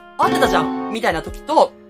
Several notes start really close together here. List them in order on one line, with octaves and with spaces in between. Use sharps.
A4 C4 F#4